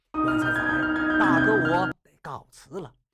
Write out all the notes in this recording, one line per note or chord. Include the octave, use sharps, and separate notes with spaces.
D#4 D#6
F6
D#4 G6
G#6
D#4 G6
F6
D#4 G#6
G6
C3 G#6
G6
C3 G6
F6